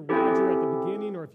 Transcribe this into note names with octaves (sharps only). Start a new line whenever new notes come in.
C4 C#4 E4 G4 A4